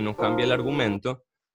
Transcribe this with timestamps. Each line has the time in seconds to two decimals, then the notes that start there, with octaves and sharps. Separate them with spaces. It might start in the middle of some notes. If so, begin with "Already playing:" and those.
Already playing: D4 G4
0.18 F3 A#3 D#4 A#4